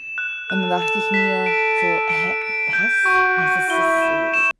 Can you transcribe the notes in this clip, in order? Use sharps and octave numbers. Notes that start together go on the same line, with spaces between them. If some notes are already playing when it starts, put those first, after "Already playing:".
Already playing: E7
F#6
A4 F#6
E7
B6
D7
B6
D7
D7
G6
F#4 C#6
C#6
E4 G7
E7
E7